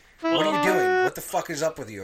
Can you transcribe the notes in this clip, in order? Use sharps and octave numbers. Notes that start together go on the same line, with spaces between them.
E4
D#4
D4
D#4 F#4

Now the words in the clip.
what are you doing? What the fuck is up with you?